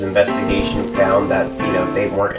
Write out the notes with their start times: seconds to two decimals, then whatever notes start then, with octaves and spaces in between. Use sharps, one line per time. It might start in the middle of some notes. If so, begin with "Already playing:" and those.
Already playing: A#3
0.28 A3 C4 G4
0.94 D3 A3 C4 G4
1.27 C3
1.60 D3 A3 C4 E4 A4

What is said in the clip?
the investigation found that you know they weren't